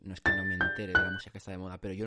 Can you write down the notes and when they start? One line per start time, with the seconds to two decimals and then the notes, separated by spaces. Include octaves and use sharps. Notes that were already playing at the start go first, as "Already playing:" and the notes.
0.26 A6
0.61 G6
0.95 F#6